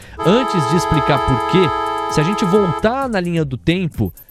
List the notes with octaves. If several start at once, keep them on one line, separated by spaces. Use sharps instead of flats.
E4 G#4 A4